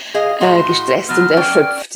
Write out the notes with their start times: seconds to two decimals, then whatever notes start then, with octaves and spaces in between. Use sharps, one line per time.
0.14 G#4 D#5 F5
0.41 A2 F#4 C6
1.09 F#3 B3 F6
1.37 C#4 D5 G5